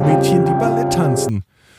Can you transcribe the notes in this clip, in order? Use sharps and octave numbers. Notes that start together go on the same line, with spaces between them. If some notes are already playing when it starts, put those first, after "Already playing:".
Already playing: F2 C#3 G3 F4 F5
G4 G5
G4 G5
G4 G5
E5
F4 F5
G4 G5
G5
G#4